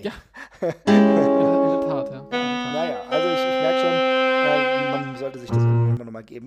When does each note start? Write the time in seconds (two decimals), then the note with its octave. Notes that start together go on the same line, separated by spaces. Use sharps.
0.87 G#3 C#4 E4 G4
2.32 B3
3.12 C4
5.48 A#2